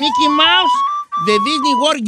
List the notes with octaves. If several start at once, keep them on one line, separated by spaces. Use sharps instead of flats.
A5
B5
C#6
A5
B5
C#6
D6
D6
C#6
D6
B5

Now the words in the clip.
Mickey Mouse, de Disney World